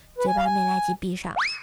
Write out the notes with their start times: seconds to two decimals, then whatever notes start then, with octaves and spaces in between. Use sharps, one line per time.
0.18 B4
0.28 G#5
0.37 F5
0.46 G#5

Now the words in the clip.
嘴巴没来及闭上。